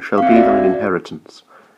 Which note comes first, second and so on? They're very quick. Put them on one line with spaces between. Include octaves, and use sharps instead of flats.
F5 C4 E5 F#4 D5